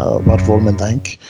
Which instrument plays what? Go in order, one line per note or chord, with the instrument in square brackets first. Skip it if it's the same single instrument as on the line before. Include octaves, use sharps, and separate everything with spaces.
[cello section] F#2